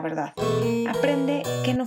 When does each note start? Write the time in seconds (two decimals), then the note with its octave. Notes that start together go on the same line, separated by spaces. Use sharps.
0.38 E2 B2 A3
0.62 A#3
0.94 E3 A#4
1.44 B2 D5